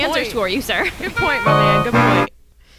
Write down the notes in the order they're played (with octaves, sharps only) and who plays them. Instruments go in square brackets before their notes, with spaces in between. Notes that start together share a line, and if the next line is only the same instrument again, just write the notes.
[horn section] A#4
[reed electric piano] D3 D5 C#6 [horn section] F3 D#5 F#5
[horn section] G2 F3 [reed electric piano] B2 A#3